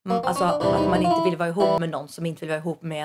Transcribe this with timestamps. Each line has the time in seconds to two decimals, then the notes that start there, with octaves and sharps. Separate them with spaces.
0.10 A#3
0.24 C4
0.36 C#4
0.48 D4
0.60 E2 C3 E3 G3 D4
0.77 D#4
0.95 D#4
1.04 F4
1.11 E4
1.60 E3 G3 E4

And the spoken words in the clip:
alltså, att man inte vill vara ihop med någon som inte vill vara ihop med